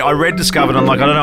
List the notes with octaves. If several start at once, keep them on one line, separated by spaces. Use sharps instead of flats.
G4 B4
F#3
C#4 D#4 E4 F#4 B4 F#5
F#3 G3 D4 F#4 A#4 C5
C4 D4